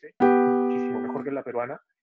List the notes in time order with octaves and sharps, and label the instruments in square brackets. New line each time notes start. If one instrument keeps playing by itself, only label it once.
[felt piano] B3 G4